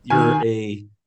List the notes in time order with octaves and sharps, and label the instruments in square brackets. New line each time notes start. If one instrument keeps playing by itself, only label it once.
[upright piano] D#3 G#5